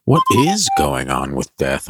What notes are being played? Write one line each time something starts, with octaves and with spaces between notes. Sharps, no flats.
C6
C6
B5
G5
G5